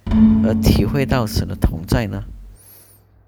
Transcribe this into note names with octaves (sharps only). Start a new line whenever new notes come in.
F#1 A3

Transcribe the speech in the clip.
和体会到神的同在呢？